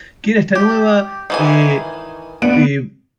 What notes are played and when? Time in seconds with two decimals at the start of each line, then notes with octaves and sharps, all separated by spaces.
0.55 G4
1.30 D#3 E3 G#5
2.42 B3 D4 F#5 D7